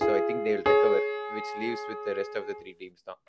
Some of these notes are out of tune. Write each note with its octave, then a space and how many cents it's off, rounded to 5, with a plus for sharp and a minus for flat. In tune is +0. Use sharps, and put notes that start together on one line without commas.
F4 -40 G#4 +0
G#4 +20 C#5 +0